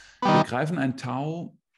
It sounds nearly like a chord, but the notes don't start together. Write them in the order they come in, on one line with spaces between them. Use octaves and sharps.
B3 G3 D#3